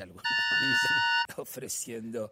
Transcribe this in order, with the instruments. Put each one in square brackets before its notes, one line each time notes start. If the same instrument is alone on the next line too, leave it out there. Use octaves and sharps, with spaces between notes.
[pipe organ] A#5 F#6 A6